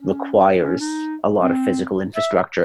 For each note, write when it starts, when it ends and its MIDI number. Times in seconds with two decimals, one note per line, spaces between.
0.01 0.49 61
0.62 0.77 61
0.80 1.16 63
1.39 1.87 60
2.16 2.32 76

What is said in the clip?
requires a lot of physical infrastructure,